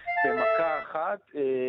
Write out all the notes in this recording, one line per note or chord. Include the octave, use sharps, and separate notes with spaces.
F5
A5
A4
E5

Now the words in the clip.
במכה אחת